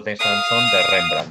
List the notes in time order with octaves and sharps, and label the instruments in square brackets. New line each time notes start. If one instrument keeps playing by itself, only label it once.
[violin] F5 D#6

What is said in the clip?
de Sansón de Rembrandt.